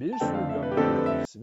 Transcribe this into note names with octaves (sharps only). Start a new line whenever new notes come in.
A5
F2 D3 A3 C4 G5
F5
E5
B4
G4
F2 D3 A3 C4 A4
B4
E5